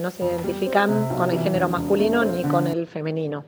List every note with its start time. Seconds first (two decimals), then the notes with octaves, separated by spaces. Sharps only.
0.21 F2
0.44 G3
0.66 C4
0.88 C3
1.10 B1
1.33 E3
1.54 E1
1.77 E1
1.99 A3
2.21 C4
2.44 D3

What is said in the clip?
no se identifican con el género masculino ni con el femenino.